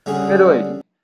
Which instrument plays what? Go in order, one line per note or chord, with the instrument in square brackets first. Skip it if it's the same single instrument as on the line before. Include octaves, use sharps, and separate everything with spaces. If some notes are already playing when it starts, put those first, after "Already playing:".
[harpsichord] D3 G3 C#4 G#4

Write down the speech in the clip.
pero ello,